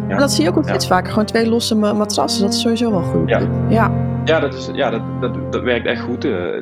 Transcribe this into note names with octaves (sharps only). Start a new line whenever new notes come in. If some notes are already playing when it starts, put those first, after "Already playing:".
Already playing: F2 C3 G#3
F3
G3
G2 G3
G#3
A#3
F2 C3 C4
A#3
F2 C3 C4
G2 A#3